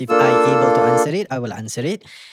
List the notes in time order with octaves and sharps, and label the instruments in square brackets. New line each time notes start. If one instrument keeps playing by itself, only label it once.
[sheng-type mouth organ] A#3 D4 F4 A4 E6